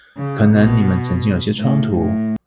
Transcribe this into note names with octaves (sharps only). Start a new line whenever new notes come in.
C#3
B2
A2
A2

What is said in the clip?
可能你们曾经有些冲突，